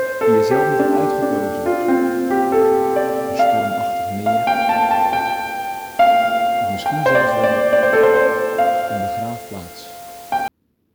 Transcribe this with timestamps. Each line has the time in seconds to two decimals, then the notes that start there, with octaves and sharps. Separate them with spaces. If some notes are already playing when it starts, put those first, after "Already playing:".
Already playing: C5
0.21 A4
0.51 G4
0.79 D4
1.22 D4
1.66 F4
1.88 C4
2.30 G4
2.52 A4
2.96 D5
3.39 F5
4.26 F5
4.47 G5
4.69 A5
4.91 A5
5.13 G5
5.99 F5
6.86 G5
7.06 C5
7.15 D5
7.44 D5
7.73 D5
7.83 C5
7.93 A4
8.03 C5
8.15 C5
8.58 F5
10.32 G5